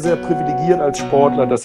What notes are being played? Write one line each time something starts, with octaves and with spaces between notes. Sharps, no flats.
B2 F#3 B3
B2 F#3 B3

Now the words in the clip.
sehr privilegiert als Sportler, das